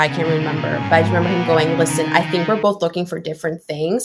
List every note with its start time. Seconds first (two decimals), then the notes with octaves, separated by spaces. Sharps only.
0.08 C#3 B3
0.19 G#3
0.25 D#3 A#3
0.41 C#3 G#3
0.57 A#2 D#4
0.73 C#4
0.83 G2
0.90 G#2 B3
1.06 A#3
1.23 A#2 B3
1.45 B3
1.51 B2
1.57 C#3
1.67 C#4
1.89 D#3 D#4
2.22 D#3 D#4